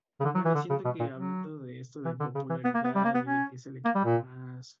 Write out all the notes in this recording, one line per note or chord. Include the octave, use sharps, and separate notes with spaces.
C#3
D3
F#3
E3
D3
C#3
B2
A#2
F#3
E3
D3
C#3
E3
B3
A#3
B3
G3
A#3
B3
C#4
A#3
G3
A#2